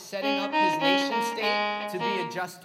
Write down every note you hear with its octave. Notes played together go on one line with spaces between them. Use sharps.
C#4
D#4
C#4
A#3
G#3
A#3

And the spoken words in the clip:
setting up his nation state to be a just